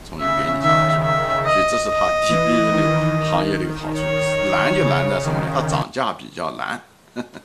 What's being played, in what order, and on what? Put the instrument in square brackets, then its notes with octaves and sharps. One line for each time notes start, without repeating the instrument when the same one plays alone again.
[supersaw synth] C#3 [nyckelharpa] E5
[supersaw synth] D#3 [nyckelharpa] E5
[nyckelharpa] E5
D#5
D#5
[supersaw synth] E3
D#3
[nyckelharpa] C#5
[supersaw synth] C#3
D#3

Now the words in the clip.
从原理上来说，所以这是它低 利润率行业的一个好处。难就难在什么呢？它涨价比较难，